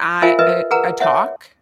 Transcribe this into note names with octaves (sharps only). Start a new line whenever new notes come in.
F4 A#4 C5 E5 F5 G#5
A#4 B4 D#5 E5
G#4 A#4 B4 F#5 A#5
C#5 E5 F#5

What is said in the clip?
at a, a talk